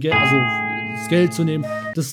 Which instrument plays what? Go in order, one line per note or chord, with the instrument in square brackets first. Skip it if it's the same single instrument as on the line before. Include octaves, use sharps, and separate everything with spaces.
[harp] A2 [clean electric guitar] G#4
[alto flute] D#5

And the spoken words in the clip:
Geld, also das Geld zu nehmen, das